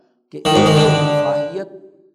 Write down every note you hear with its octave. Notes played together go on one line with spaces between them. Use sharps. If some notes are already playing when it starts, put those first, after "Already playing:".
D#3
G#2
D#3
D3